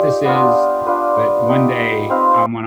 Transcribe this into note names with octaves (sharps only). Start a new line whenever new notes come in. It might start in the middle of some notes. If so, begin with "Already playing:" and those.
Already playing: D#4 F4 G4 D5
B3 D4 F4
D4 F4 B4
D#4 G4 B4
C4 D#4 B4 F5